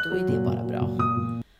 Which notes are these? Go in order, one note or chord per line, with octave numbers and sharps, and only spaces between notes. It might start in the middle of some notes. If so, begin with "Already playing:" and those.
Already playing: F#6
F#3
A#2
A#2
F#3
A#2
A#2 D#6
A#2